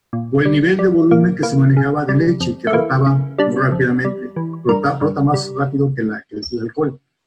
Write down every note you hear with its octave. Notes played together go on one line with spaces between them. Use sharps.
A#2
G3
G3
A#2 A#3
E3 A#3
C#3
G3
F2
A3
E3 A#3
C#3
G3 D4
F2
G3
E3
G2 A#4
G2
G3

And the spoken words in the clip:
o el nivel de volumen que se manejaba de leche, que rotaba muy rápidamente, rota, rota más rápido que, la, que el alcohol.